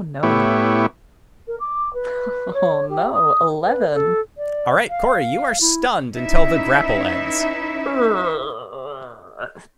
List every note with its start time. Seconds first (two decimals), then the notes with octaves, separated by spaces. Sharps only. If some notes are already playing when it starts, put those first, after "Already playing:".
0.23 A2 B3 E4 G4 C#5
1.47 A#4
1.60 D6
1.93 B4
2.54 C#5
2.89 G4
3.13 D#6
3.66 B4
3.94 A4
4.38 D5
4.90 F5
5.61 E4
6.13 C#4 D#4 E4 B4 E5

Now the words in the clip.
no. Oh no. Eleven. All right, Corey, you are stunned until the grapple ends. Ugh.